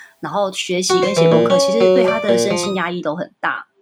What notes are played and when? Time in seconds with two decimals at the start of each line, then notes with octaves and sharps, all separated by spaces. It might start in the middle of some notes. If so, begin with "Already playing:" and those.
0.90 F#4
1.03 C5
1.17 E3
1.32 A#2
1.50 C#4
1.80 F#3
2.08 D5
2.29 A#2
2.50 F3
2.63 D#6